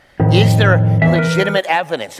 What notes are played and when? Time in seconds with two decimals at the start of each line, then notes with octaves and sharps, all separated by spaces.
0.20 F2 A2 D#3
1.02 E2 E3 E5
1.16 A#4 B4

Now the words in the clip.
Is there legitimate evidence?